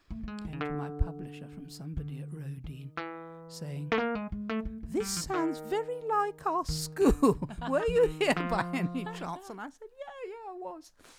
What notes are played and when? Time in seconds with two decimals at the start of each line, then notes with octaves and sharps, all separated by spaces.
0.11 A3
0.23 A3
0.28 G#3
0.45 D3
0.53 C#3
0.61 D3
1.97 D3
2.64 D#3
2.97 E3
3.92 A3
3.98 A#3
4.15 G#3
4.32 G#3
4.49 A3
4.65 A3
4.83 A3
5.00 G3
5.16 F3
5.26 D3
5.34 D#3
6.69 D#3
7.01 D3
7.35 D3
7.58 E3
7.88 F3
7.96 E3
8.03 D#3
8.36 F3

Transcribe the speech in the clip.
came to my publisher from somebody at Roedean, saying, "This sounds very like our school. Were you here by any chance?" And I said, "Yeah, yeah, I was."